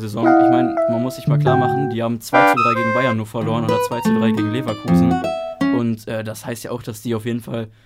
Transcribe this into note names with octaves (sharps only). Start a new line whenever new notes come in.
E4 D#5 F5 F#5
E5
D3
A2 F#4 G5
D4 B4 F5 G5
D#6 E6
C5
D#2
B4
A#5
A3
D#4
D5
F2
F#4
E5
C#4